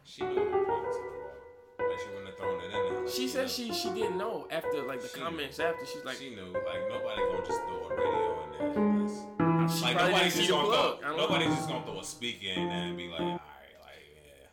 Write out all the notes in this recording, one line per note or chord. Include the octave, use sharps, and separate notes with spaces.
F#4
G#4
G4
A#4
B4
B4
B4
B4
F#4
F4
F#4
A#4
B4
B4
C5
C5
C5
B4
A#4
A#4
C5
B4
A#4
A4
D4
G#3
E3
F3
F3
E3
D#3
F3
F3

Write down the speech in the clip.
She knew it was plugged into the wall. Like she wouldn't have thrown it in there. She she said she she didn't know after like the She comments knew. after. She's like, she knew. Like nobody gonna just throw a radio in there unless. she like nobody's just gonna plug. Throw. know. Nobody's just gonna throw a speaker in there and be like, all right, like yeah.